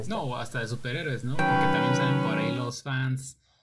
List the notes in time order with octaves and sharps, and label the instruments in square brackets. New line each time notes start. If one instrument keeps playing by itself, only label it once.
[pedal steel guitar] D#3 F#3 [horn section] C#4 [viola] B4 [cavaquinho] G5